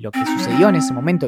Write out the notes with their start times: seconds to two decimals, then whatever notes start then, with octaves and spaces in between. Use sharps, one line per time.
0.14 C4
0.26 D#4
0.38 F#3
0.50 C4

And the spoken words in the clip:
lo que sucedió en ese momento